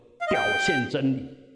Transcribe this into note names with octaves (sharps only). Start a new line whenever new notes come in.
F5
D#5
G5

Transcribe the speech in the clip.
表现真理，